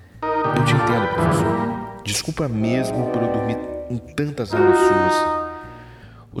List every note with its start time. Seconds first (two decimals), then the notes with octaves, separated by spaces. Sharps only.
0.23 D#4 A#4
0.44 A#2 D3 G4
0.71 F4 A4 D5
0.90 B4 G5
1.18 E2 G#2 D3 E3 F3
1.39 G3 A#3
2.60 C3 F#3 G#3 C4 D#4
2.93 B2 C4 D#4 D5
4.53 D#4 F4 F#4